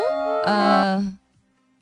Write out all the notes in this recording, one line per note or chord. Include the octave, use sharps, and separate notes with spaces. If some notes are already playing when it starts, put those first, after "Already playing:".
Already playing: D#5 F5
C#4
A4
F4
C#4 E5 F#5